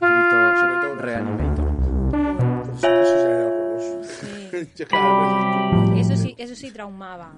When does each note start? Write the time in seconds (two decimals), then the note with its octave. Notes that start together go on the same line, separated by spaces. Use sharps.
0.01 F4
1.16 G#2
1.40 D2
1.58 D2
1.78 C2
2.13 D4
2.39 B2
2.83 F4 C#5 E5 G#5
4.93 C3 F#3 G3 G4 B5
5.72 A2 F3